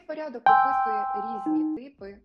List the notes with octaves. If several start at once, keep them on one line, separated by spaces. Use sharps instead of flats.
G5 G#5 C6 E6
D#4